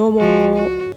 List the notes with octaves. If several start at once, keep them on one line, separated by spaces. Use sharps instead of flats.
F3 F#4
F#4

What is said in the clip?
どうも